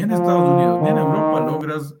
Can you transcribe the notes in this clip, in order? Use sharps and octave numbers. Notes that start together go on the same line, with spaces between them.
F3
D#3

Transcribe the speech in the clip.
en Estados Unidos, ni en Europa logras